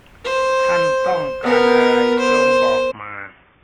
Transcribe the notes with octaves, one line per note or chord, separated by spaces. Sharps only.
C5
B3 A#4
C5